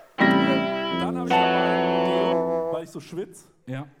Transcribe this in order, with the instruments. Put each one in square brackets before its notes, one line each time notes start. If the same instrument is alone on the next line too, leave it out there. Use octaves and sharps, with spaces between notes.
[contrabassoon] A1 [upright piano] C3 G3 A#6 [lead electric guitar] E4
[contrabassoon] F2
[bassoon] E3 [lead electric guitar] F#3 [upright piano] F#5 A5